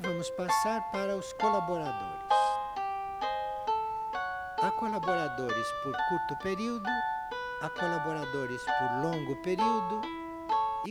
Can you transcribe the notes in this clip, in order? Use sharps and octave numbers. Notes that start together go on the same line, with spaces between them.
C5
F5 A5 C#6
C5
F5 A5 C#6
G4
C5 D#5 G#5
G4
C5 D#5 G#5
A4
C#5 F#5
A4
C#5 F#5
D5
F#5 A5
D5
F#5 A5
B4
D5 F#5 A5
B4
D5 F#5 A5
E4
A4 C#5
E4
A4 C#5